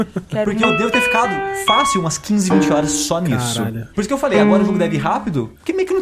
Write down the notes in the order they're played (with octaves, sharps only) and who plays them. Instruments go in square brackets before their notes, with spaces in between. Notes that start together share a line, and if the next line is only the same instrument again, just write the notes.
[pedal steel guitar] E5
B4
G4
C#6
[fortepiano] D3 D#3
G#3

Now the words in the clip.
Quero Porque eu devo ter ficado fácil umas 15, 20 horas só nisso. Caralho. Por isso que eu falei, agora o jogo deve ir rápido, porque meio que não